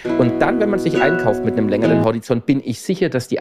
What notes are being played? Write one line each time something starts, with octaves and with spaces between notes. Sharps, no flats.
B2 F#3 E4
B3 F#4 C#5 E5
E3 G#3 B3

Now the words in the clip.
Und dann, wenn man sich einkauft mit einem längeren Horizont bin ich sicher, dass die